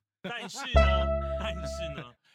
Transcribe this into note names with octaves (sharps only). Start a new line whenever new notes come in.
C#2 E5